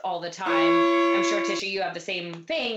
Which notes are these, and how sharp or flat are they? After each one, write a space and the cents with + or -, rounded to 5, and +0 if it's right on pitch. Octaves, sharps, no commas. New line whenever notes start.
E4 +45 C#5 +0